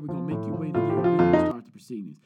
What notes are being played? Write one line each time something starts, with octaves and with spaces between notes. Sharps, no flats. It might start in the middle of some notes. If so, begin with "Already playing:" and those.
F3
A2
F3
A2 F4
G4
F3
F4
F2 F4
D#4